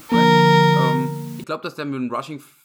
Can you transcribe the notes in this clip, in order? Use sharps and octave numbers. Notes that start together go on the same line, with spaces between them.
D3 F3 A#3 A#4